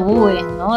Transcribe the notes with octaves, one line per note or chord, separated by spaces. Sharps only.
F4 G#4 B4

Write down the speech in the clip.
vu es, ¿no?